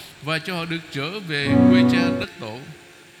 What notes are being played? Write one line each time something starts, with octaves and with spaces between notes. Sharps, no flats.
G2 B2 E3 F#3 B3 C#4